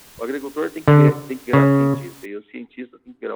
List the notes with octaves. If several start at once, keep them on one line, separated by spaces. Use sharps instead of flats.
D3
C#3